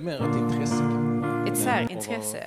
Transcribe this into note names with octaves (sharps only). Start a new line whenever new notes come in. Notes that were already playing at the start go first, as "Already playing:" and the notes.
A#2 D3 A#3 D4 F4
A#2 A#3 D4 F4
A#2 A#3 D4 F4
A#2 A#3